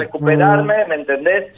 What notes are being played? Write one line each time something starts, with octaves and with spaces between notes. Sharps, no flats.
D3